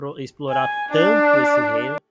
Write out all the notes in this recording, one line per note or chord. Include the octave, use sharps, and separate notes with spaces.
G#5
D4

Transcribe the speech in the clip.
explorar tanto esse reino.